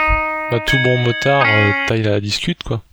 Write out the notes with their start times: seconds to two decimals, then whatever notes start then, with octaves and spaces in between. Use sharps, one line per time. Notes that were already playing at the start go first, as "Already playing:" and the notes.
Already playing: D#4
0.68 G#6 C#7 F#7
1.41 D#4
1.45 C#4 F6 C7 D#7 F#7